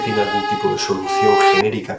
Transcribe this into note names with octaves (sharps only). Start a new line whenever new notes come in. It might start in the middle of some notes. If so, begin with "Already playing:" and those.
Already playing: G#4
G4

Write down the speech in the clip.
tiene algún tipo de solución genérica,